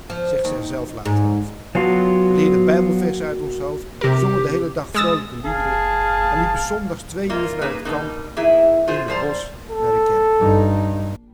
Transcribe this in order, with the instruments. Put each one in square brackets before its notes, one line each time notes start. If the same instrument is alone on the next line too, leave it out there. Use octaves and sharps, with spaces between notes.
[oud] F3
D#2
G#2
[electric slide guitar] F#3 B3 F4 [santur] F#4 A5
[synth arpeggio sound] C3 A#4 [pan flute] G4
[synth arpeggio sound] G#3 E6 A6 [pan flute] D#6
[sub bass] F#1 [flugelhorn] G#4 [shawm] F5 [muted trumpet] A5
[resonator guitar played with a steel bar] G3 A#3 F4 D#5
A#3 D#4 G#4 B4
B2 G3 A#3 D#4
E3 D#4 E4 G#4
F4 G#4 C5
F3 G3 C5 D5 A#5
[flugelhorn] A4
[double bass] G2 D#4